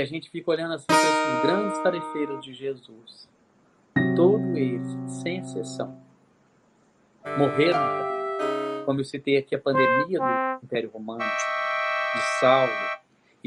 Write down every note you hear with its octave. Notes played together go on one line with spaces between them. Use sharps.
D#4 A#4
C3 F#3 A#6
G2 D3 E5
G4 F5 G5
C#3 D#4
C5
C4
D#5 E5 G5 C#6 D6 E6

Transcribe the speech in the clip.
a gente fica olhando assim para esses grandes tarefeiros de Jesus todos eles, sem exceção, morreram na pandemia. Como eu citei aqui a pandemia do Império Romano, de Saulo e